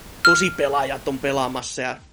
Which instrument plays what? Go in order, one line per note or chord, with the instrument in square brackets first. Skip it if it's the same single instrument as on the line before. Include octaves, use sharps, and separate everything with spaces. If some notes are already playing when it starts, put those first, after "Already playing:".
[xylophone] F6